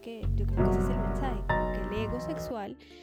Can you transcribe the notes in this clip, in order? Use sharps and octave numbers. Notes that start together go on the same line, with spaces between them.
F#1
C2 B2 F#3
B1 A#5 A6
G#2 A#3
E3 C#4